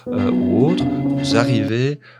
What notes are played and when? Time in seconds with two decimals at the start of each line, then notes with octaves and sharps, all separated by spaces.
0.06 B3
0.31 F#3
0.56 D4
0.80 C#3
1.05 C#4
1.31 C#4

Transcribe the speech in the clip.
ou autre, vous arrivez